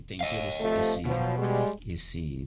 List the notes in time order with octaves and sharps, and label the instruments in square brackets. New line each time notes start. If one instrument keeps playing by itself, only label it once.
[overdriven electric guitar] D#5 F5
[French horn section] C3 F3 A3
[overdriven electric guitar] B2 [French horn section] F3 F#3
[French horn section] G3 G#3